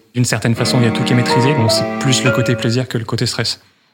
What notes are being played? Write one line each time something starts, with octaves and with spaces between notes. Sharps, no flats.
D#3 F#3 A3
A#4 A#5
A2 G4 E5
C#5 F6 D#7